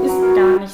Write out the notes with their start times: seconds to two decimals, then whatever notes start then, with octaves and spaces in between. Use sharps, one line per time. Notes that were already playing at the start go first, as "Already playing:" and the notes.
Already playing: B3 E4 F#4
0.09 F#3
0.22 A#4
0.30 F#3